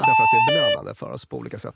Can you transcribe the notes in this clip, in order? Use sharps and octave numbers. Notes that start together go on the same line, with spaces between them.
A5
D5